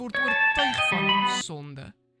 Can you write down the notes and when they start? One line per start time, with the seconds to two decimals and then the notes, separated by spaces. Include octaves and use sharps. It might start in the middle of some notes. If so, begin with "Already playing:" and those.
0.15 C#5
0.28 A5
0.59 G5
0.78 D#5
0.92 G3
1.09 B5
1.22 B3